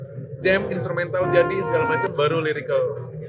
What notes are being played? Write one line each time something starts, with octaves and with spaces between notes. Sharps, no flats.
F2 C3 F3
D2 C3 F3 F4
A#4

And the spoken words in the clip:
jam instrumental jadi segala macam baru lyrical